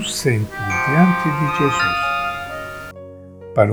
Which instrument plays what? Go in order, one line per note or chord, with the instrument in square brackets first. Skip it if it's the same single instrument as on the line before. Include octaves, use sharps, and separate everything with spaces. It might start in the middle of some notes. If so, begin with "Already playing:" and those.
[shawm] G4
[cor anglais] F3 [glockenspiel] C#7 D7
[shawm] D#6
[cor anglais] F5 [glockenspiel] F6 A6 F7
[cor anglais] D#5